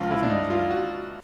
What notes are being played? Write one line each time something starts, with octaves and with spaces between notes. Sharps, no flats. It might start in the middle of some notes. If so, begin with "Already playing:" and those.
Already playing: C#2 C#3 F3 F4
E4
D4
D#4
F4
F#4